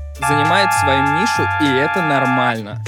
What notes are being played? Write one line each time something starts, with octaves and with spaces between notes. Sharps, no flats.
F5 G#5 A5 D6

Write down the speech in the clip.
занимает свою нишу, и это нормально.